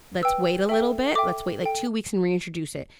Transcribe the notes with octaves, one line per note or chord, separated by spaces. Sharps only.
B4 G5 E6
A4 E5 G5
A4 E5 G5 D6
A4 G5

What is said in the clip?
Let's wait a little bit. Let's wait like two weeks and reintroduce it.